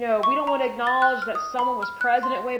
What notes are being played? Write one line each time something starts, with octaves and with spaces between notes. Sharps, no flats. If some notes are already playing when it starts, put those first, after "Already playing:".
C#6
A#5
A6
F#6
F6
D#6
B5
F6
F#6
C6